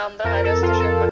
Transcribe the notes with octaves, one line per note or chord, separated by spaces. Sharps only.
F2 A#4
A4
F2 F4
A4